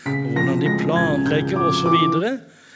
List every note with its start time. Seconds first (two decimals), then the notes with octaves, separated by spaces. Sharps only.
0.06 C#3 B6
0.36 F3 A#6
0.66 G#3 A#6
0.96 C#2 G#6
1.26 C#3 G6
1.56 F3 D6
1.86 E3 D6